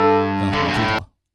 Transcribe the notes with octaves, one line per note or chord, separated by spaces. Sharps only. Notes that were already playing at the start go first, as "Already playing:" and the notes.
Already playing: G2 A4
D3
C#3
B2
A2